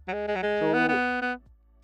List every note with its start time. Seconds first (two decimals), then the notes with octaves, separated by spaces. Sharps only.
0.08 F#3
0.13 G#3
0.28 G#3
0.36 F#3
0.43 G#3
0.74 B3
0.89 B3
1.22 B3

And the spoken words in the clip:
So